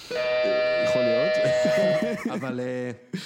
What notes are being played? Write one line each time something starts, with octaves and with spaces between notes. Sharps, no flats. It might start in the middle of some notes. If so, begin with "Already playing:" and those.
B4 D#5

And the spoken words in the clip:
אה, יכול להיות, אבל אה,